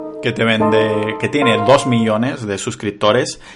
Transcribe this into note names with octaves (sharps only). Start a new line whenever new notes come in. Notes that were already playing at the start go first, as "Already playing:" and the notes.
Already playing: D#4 A4 D#5
D#4 A4 D#5 A5 C6
A#4 F5 C6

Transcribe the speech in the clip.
que te vende, que tiene dos millones de suscriptores